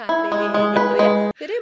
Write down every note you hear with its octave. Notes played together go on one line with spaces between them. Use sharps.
E4
G#3
G#3
B4
G#3